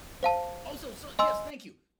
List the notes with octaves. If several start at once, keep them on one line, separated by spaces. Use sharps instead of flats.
C5 F5 A5
D#5 G#5 C6 E6